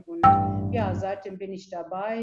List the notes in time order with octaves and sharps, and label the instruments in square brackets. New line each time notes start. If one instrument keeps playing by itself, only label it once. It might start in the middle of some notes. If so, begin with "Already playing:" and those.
[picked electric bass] A1 G2 [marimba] G5 E6